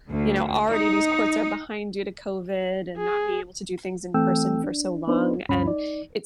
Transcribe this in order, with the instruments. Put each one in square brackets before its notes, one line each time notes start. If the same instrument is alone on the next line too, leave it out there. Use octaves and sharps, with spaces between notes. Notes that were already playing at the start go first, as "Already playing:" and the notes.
[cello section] D2
D#4
[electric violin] G#4
[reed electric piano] E3 A3 C4 A4 G5 E6
D4
B3 D4 D#4 B4 C5
D2 G2 C#4 B5
D#4 D5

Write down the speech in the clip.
you know, already these courts are behind due to COVID and not being able to do things in person for so long. And it